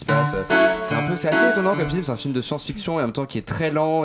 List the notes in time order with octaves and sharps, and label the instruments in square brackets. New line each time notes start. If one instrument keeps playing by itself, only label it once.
[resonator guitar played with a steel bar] D3
F#3 A3 C#4 E4
D3
F#3 A3 C#4 E4
D3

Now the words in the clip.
se passe. C'est un peu, c'est assez étonnant comme film. C'est un film de science-fiction et en même temps qui est très lent.